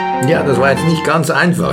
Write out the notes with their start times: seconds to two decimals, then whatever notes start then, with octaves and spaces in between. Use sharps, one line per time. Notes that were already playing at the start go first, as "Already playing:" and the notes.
Already playing: F#3 G5 A#5
0.13 C4
0.34 F#2
0.55 F#2
0.77 D#3 A5 C6
0.91 C6